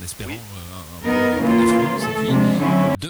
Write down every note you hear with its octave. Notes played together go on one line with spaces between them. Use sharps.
B3 D#4 A#4
C#3 E3 A#3 F4
A3 A4
C3 F3 G#3 D4
D3 F#3 A3 C4 C#4 E4